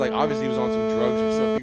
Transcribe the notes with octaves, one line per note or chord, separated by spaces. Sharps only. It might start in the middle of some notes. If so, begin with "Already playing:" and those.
Already playing: A3
A3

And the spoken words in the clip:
like obviously he was on some drugs or something.